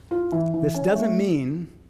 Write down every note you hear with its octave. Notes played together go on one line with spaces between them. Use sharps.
F4
E3
E3
C#4
A3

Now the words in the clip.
this doesn't mean